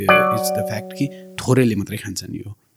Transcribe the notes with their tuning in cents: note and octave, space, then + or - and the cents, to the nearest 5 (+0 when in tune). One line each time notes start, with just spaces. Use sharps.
F#3 +10 D5 +20